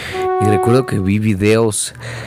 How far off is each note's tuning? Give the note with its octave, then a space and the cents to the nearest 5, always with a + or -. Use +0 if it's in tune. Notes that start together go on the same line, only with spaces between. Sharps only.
F#4 +5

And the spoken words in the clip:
Y recuerdo que vi videos